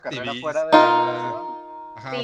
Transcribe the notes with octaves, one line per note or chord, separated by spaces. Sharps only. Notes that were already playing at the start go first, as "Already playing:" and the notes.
D#4 F4 A#4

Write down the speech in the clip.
carrera fuera de la actuación. Ajá, sí, o